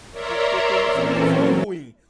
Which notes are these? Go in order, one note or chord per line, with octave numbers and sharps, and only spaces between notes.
A#4 C#5 D5 E5 A#5 C6
A#2 E3 A#3 C4 C#4 A4
F#3